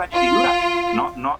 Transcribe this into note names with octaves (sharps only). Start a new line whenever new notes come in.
F4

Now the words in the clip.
añadidura. No, no,